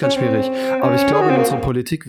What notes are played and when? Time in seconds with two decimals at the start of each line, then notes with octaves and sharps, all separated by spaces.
0.03 C#4
0.15 C4
0.81 C#4
1.13 G#4
1.21 F#4
1.30 C4
1.37 A#3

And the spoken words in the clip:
ganz schwierig. Aber ich glaube, in unserer Politik